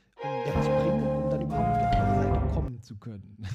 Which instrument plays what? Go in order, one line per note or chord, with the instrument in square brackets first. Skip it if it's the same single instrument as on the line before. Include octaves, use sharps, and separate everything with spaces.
[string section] A#4 C5 G#5
[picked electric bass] D2 [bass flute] C4
[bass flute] C4
[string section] A#1 G#3 [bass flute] F5
[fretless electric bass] G1 [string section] C3 E3 G3
[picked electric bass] C#2